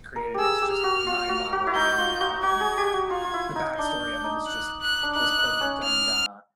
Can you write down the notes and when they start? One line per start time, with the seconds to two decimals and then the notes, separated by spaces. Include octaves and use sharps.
0.16 A#4
0.34 G4 G#4 E6
0.62 G4
0.72 F6
0.84 F#4
1.07 F4
1.29 F#4
1.53 F#4
1.67 E4
1.76 D#4 G6
1.98 F4
2.20 F#4
2.43 F#4 G#6
2.61 G#4
2.78 G4
2.94 F#4
3.10 F4 G#6
3.25 F4
3.34 E4
3.56 D#4
3.79 D4 G6
4.24 D#4
4.46 F#6
4.81 F#6
5.03 D4
5.15 D#4 F#6
5.38 D#4
5.61 C#4
5.84 F6